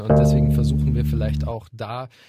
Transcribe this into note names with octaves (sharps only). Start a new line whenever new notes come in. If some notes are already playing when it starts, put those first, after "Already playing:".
D2